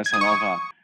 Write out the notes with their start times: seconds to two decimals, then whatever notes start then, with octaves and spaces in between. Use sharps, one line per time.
0.06 G#6
0.13 D#6
0.21 C#6